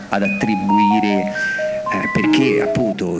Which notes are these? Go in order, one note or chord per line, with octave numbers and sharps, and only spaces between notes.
D#7
G#5
A#5
F#5
D#5
G6
D#5
C6
B6
D#4
G#4
E5